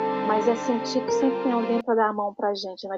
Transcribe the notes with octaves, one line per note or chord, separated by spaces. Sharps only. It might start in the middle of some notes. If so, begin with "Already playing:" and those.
Already playing: D3 G3 C4 D#4 A4
G3 C4 F4 A#4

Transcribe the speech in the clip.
mas é sentir que sempre tem alguém para dar a mão para a gente na